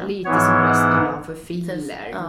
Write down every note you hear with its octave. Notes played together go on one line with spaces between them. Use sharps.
G#2 E3 B3 C#5
F#5